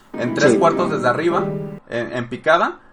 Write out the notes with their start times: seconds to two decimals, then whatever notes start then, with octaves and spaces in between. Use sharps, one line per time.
0.14 G#2 D#3 G#3 D#4
0.28 E3 E4
0.43 G3 G4
0.58 E3 E4
0.72 A#2 D#3 G3 D#4
1.30 D#2 C#3 G3 G#3 G4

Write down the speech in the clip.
en tres Sí. cuartos desde arriba, en, en picada,